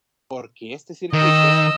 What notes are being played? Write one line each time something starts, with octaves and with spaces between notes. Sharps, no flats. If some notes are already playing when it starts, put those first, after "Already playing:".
D#3 D#5 E6